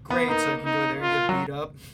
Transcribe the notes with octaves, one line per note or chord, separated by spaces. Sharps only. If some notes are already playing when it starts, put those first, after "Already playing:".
B3
A#3 D#4
D#4
F4
F#3